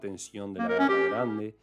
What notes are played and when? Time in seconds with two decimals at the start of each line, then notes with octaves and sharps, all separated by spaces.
0.58 A#3
0.69 A#4
0.79 C#4
0.89 G4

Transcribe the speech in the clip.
tensión de la Guerra Grande